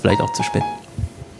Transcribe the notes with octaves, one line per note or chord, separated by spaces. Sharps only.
A#5
G#5
G#5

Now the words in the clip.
vielleicht auch zu spät.